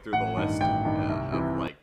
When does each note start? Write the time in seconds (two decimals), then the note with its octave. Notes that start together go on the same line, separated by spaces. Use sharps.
0.13 A1 F#5
0.37 G2 D#3
0.61 A1 G5
0.85 G2 D#3
1.09 C2
1.32 C3 E3